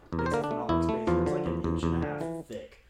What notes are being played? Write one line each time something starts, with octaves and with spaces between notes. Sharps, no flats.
E2
A#4
C5
D3 A#3 A#4
D4
A3
E2 E4
A3
E2 F3 F4
D3
E2
E2
E2
D3
E3